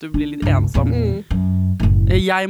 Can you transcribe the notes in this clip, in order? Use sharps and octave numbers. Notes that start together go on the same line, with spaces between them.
D4
G1 C#2
E2 A#2
F#2
F#1 A2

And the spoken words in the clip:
du blir litt ensom. Mm. Eh, Jeg